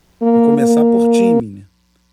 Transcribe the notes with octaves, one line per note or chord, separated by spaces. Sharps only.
A#3
A#3